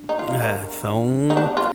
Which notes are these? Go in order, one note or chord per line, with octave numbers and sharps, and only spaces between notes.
D#4
F4
A#4
D#4
D4
F4